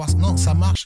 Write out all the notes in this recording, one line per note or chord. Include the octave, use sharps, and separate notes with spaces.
F2 D4
F2 C4
F2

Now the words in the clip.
Wars. Non, ça marche.